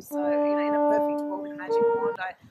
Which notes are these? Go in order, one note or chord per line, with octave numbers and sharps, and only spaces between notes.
D4
A#4